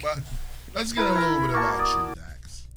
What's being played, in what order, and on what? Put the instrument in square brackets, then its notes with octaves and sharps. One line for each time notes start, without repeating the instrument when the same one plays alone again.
[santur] E4 A#4 B4 [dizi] B5
[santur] E4 A#4
[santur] A#3 F#4 A5 [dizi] C#6
[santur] D5 [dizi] D#6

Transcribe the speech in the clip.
but let's get a little bit about you, Dax.